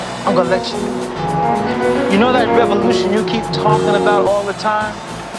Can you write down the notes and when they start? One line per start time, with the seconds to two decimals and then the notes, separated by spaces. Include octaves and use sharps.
0.25 B2 B3
0.48 A#3
0.71 B2 G#3
0.95 F#3
1.18 C#3 E3
1.33 E3
1.41 A#3
1.49 G#3
1.65 B2 B3
1.80 B3
1.95 C#4
2.11 A#2
2.23 G#3
2.34 C#4
2.46 A#3
2.57 G#3
2.81 F#3
3.04 F#3
3.27 E3
3.51 F#2 D#3
3.66 D#3
3.81 E3
3.97 A#3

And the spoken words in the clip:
I'm gonna let you. You know that revolution you keep talking about all the time?